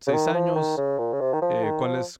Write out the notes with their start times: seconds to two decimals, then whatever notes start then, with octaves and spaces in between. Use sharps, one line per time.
0.07 C#3
0.14 D#3
0.35 F3
0.56 D#3
0.77 C#3
0.99 A#2
1.13 C#3
1.21 C3
1.33 D#3
1.42 F3
1.64 D#3
1.85 F3